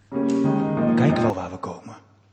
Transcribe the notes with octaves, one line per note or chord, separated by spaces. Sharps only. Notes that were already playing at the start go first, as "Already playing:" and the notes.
C#3 G3 A#3 C#4
D#3 G#3 D#4
A#2 F3 A#3 D#4
A#2 F3 C4 D#4